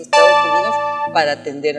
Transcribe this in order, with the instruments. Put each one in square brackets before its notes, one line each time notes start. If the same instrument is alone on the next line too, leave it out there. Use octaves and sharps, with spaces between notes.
[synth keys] D5 A5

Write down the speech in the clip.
Estados Unidos para atender